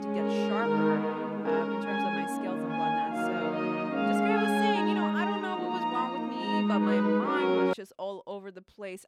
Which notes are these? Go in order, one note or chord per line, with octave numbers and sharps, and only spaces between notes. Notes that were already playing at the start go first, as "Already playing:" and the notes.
Already playing: G#3 C#4
A#4
D#3 G#3 B3 D#4
G#3 C#4 A#4
G#5
D#3 A#3 C#4
G#5
D#3 F#3 A#3 D#4 F5
D#5
G#3 C#4 F5
G#5
G#3 D#4 A#5
A#5
F3 A#3 D#4 A#5
G#3 D#4 A#5
B4
F#3 C#4 A#4